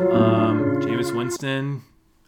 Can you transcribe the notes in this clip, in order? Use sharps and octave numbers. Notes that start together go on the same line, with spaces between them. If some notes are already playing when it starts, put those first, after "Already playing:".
Already playing: F#3 F4
A2
D4
C#3